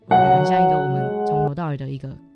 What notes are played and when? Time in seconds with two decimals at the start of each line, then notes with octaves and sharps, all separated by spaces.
0.10 F#3 F#5
0.94 G#3